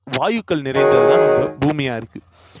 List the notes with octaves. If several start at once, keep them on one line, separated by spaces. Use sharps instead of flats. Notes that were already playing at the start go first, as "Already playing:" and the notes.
D#3 F#3 G#3 G#4